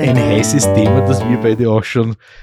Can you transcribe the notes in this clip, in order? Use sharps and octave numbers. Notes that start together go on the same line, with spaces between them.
C3
B2 D3
A2
G2
G2
A2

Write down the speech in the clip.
Ein, ein heißes Thema, das wir beide auch schon